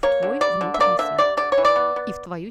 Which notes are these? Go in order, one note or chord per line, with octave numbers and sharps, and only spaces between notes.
A#3 C#5
D3
G3 D5
D3
E5
A#3 D5
D3 E5
G3 D5
D3 D5
C#5
E3
D5
B3
B3